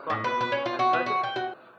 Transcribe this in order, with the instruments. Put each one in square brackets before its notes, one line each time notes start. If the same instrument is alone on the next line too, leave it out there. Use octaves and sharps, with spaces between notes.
[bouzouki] A2
B4
B4
C#4
F4
F#4
B3
F#4
G5
F#4